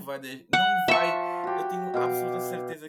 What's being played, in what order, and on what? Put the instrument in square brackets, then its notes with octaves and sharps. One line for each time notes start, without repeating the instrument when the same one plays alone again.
[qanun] F#5
[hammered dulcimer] F3 [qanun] E5 C#6
[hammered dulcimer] F#4 G4
B2 F5 D6